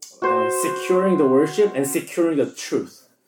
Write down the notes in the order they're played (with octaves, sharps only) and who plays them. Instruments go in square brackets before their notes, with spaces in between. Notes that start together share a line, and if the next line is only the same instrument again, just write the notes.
[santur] F#4 C5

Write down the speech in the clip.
uh, securing the worship and securing the truth.